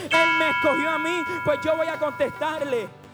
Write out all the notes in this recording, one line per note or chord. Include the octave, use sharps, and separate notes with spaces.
B5 F6 G#6 C#7 E7 G7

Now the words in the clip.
Él me escogió a mí, pues yo voy a contestarle.